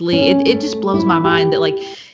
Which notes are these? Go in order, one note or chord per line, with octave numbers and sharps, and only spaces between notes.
C#4
A3
E4
G4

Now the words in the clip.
Lee, it it just blows my mind that like